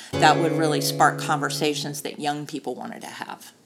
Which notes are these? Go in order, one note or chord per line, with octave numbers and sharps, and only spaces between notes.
D3 C#4 E4 F4 G#4 B4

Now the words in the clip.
that would really spark conversations that young people wanted to have.